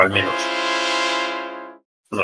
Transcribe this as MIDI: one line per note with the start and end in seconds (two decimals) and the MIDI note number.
0.13 1.76 56
0.13 1.76 61
0.13 1.76 64
0.13 1.76 65
0.13 1.76 72